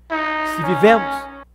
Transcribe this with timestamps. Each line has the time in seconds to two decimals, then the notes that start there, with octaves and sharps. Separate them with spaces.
0.11 D#4
0.64 C#4